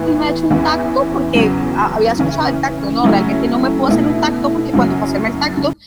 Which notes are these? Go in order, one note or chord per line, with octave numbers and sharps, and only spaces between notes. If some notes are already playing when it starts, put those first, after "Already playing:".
Already playing: A2 E3 B3 E4
E2 E3 C#4 E4
E2 C#3 F#3
C#3 E3 C#4
C#3 F#3 A3 C#4 E4
B2 A3 E4
F#2 C#3 F#3
C#3